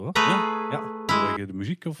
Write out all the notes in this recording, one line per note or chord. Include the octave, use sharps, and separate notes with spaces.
A3 G#4 B4 A#5
G#3 E4